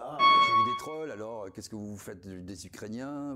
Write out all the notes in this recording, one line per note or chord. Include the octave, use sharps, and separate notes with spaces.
C#6